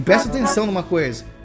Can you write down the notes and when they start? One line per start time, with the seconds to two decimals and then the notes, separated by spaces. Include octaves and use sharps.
0.09 C#4 E4 B4
0.24 D3
0.39 G3 C#4 F#4 C#5